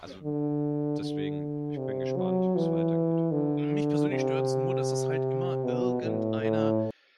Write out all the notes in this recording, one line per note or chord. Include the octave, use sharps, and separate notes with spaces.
D3
D3
C3
F#3
E3
D3
C3
B2
A2
A2